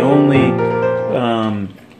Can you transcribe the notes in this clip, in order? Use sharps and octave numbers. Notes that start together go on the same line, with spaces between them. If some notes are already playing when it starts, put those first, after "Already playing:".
Already playing: C3 F3 G#4 A#4
G4
A#2 F3 G4
A#4
A#4
C5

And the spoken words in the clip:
only um,